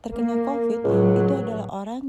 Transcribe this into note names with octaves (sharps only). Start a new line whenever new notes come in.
A#3
C#2 A2 F#3